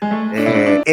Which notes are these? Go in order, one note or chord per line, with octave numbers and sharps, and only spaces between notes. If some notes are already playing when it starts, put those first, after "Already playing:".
G#3
A3
D4
E4
D4
D4